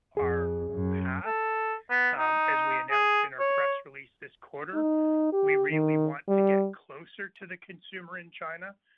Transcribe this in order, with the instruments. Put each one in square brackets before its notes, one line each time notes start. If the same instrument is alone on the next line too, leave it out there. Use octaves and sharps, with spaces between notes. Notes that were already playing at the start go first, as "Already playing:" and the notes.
[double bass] F2 [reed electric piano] G#4
[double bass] F#2
[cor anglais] A4
B3
D#4
G#4
C#5
[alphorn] D#4
G4
D#3
G3